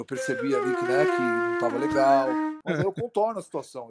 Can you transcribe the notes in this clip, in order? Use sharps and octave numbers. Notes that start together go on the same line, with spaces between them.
C5
A#4
G#4
F#4
F4
F#4
F4
C#4
D#4
C#4
D#4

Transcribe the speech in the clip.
eu percebi ali que, né, que não tava legal. Mas eu contorno a situação.